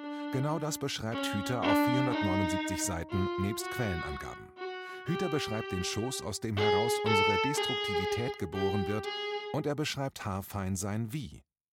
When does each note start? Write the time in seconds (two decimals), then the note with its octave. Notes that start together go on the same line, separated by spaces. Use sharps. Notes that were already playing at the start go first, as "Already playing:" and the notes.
Already playing: D4
1.12 C#4
1.62 D4
2.11 D#4
3.10 F4
3.60 F#4
4.58 F#4
5.08 G4
6.57 G#4
7.06 A4
7.56 G#4
8.54 G4
9.04 G#4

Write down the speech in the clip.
Genau das beschreibt Hüter auf 479 Seiten nebst Quellenangaben. Hüter beschreibt den Schoß, aus dem heraus unsere Destruktivität geboren wird, und er beschreibt haarfein sein Wie.